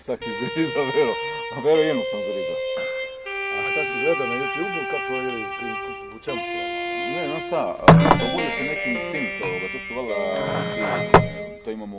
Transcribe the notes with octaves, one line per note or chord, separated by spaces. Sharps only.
A#4
C5
G4
F4
D4
C4
A#3
G3
G3
F3
G3
G#3